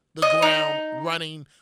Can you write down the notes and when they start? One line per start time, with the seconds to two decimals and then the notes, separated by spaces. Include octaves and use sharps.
0.22 D#5
0.42 D#4